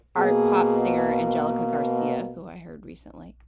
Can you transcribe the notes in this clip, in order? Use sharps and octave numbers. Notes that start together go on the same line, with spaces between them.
B2 A#3 G#4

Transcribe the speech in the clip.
art pop singer Angelica Garcia, who I heard recently.